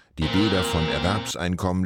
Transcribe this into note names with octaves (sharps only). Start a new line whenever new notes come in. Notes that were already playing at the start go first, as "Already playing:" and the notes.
A#2 C4 A#4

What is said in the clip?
die weder von Erwerbseinkommen